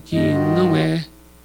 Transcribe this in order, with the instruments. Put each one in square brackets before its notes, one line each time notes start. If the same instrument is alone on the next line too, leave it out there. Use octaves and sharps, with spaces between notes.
[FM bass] G2 [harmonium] D3 [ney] D#5
[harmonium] D#3 F4 F#4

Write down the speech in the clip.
que não é